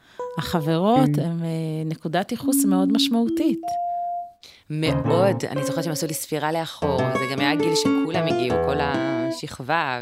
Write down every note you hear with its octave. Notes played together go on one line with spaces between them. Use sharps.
B4
D3
C#4
E4
F5
D#2 C#3 C5 D#5
A#2 D3 C4 F4 A4 A#4
C#4 C5
F2
C3
C#5
D4
A4
C#4
E3
F4
E2
E4